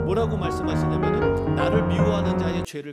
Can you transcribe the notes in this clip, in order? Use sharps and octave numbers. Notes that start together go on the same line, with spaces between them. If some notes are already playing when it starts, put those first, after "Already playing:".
Already playing: F1 D#2 A#4
D#2
D#3 F#4
D#4
D#2
F#4
F#3
G#4
F#1 A#4
D#3
C5
F2
F2 C5
F#3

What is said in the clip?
뭐라고 말씀하시냐면은 나를 미워하는 자의 죄를